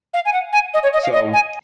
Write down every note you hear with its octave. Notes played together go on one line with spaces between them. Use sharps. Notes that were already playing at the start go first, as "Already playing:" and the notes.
F5
G#5
F#5
G#5
D#5
C#5
D#5
F5
D#5
G#5